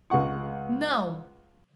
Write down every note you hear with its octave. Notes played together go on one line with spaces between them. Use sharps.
C#2 G#3 F#5 C#6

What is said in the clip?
Não.